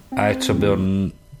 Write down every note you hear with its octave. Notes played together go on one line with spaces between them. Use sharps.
C4
D#2 A2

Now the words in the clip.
a eto mae o'n